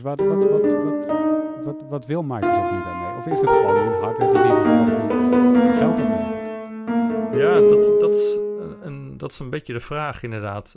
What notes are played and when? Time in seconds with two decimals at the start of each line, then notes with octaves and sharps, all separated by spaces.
0.19 G3
0.41 G#3
0.64 D4
1.09 D#4
2.42 F4
3.31 G4
3.47 A#4
3.53 A4
3.68 A#4
3.76 A4
4.21 G4
4.35 F#4
4.50 D#4
4.65 A#3
4.87 A3
5.10 B3
5.33 B3
5.55 A#3
5.66 A#3
5.76 A3
5.98 A3
6.87 A#3
7.10 A3
7.33 G#3
7.55 G#3
7.78 G#3